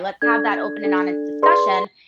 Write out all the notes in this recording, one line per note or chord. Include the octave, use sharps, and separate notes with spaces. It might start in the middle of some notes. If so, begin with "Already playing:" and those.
D4 A4 D5 G#6
D4 A4 D5
G#4 B4 D5 C6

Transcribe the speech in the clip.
Let's have that open and honest discussion